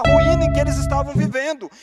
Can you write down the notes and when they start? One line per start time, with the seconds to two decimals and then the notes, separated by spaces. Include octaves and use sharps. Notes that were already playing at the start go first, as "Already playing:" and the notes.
0.05 G1 C#2 C#4 E5
1.15 C3 F#3 G#3